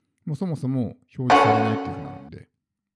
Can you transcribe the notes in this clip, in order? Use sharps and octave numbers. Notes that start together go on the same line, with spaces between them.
D3 C#4 F#4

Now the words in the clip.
もうそもそも表示されないっていう風になるんで、